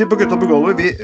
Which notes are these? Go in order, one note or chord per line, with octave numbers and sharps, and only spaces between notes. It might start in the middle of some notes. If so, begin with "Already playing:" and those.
Already playing: E4
A#3
D4
C4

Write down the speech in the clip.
vi på Gutta på gulvet vi,